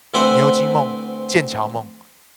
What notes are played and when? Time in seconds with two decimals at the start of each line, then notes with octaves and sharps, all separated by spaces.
0.14 D2 E3 C4 C5 E5 F#5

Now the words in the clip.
牛津梦、剑桥梦，